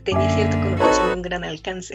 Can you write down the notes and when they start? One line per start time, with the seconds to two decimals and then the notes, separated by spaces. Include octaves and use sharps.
0.12 F#2 D3 A#3 E5 G#5 D6
0.80 C4 D#4 F#4 A4 B4 C#5 A5 C#6